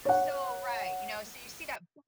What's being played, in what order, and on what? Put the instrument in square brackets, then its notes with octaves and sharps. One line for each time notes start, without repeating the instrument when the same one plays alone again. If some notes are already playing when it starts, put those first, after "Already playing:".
[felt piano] C#5 F#5